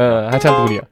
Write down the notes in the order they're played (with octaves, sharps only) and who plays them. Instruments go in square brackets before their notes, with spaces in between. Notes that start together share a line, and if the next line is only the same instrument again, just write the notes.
[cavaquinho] G#4
[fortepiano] G#4 [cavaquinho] C5 F5
[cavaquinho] C#6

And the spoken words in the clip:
嗯，他呛堵你啊？